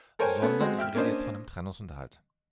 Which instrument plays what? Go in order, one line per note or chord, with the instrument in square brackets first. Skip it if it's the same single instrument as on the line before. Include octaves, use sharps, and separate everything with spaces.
[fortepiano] A4 A#4 C5 C#5 G5 G#5
A3 B3 C#4
G#3 C4 F#4
E5 G5 F6
A#3 C#4 D4 C5 D#5